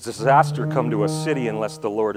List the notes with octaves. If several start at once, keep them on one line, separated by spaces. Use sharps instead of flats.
D3
D#3
D#3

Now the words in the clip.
disaster come to a city unless the Lord